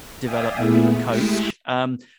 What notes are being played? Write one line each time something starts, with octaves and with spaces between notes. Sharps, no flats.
D5 E5 F5 G5 G#5 D#6
A#2 A3 B3 E4 G#4
G#3 A3 E4 G4